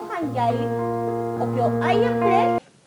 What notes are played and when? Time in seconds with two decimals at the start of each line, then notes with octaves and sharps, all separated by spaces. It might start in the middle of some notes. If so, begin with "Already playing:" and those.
Already playing: F4 G#4
0.22 A#2
0.50 A#3
0.79 F4
1.07 G#4
1.36 A#2
1.64 A#3
1.93 A#3
2.22 F4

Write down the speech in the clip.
gaan jy op jou eie plek